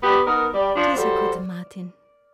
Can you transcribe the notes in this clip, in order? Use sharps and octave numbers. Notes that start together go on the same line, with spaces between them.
G3 B3 G4
B3 D#4 A#4
G3 D5
F3 D4
F#3 G3 A4 C5